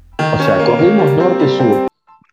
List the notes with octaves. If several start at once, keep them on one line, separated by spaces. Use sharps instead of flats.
D#3
C#4
A#3
A#3
G3
C4
G3
C4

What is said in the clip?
O sea, corrimos norte-sur.